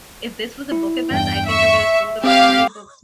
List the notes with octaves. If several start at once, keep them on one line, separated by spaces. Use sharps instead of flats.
E4
E2 G2 G5
E5 C#6
C4 G4 F5